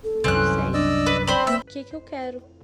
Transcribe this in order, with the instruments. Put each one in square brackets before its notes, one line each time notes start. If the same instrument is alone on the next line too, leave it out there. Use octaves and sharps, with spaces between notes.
[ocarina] A4
[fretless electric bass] C2 F#2 [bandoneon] E3 C#4 [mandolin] C4 F#6
[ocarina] D4 [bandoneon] D5 D#5 E6
[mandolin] B4
[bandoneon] C4 [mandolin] C5 B5 [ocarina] D5
[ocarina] A#3 [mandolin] E5